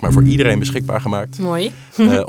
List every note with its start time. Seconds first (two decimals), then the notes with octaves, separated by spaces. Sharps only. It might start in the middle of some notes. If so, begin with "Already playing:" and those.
0.06 C3 C#4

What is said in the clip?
maar voor iedereen beschikbaar gemaakt. Mooi. eh,